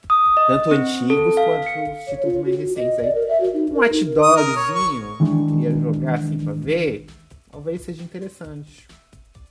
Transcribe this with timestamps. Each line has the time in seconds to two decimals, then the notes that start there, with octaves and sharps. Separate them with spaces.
0.10 D#6
0.37 D#5
0.71 C4
1.10 A4
1.37 F5
1.66 C#7
2.07 C#5
2.25 F4
2.45 F#4
2.61 F#4
2.77 D#5
3.03 D5
3.15 A#4
3.28 E5
3.40 F#4
3.54 D#4
3.74 A#4
3.93 D#4
4.22 D#6
4.37 A#4
4.56 C#5
4.74 C#6
5.20 D#3 E3 G#3 D4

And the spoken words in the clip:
Tanto antigos quanto os títulos mais recentes aí. Um hot dogzinho que eu queria jogar assim pra ver, talvez seja interessante.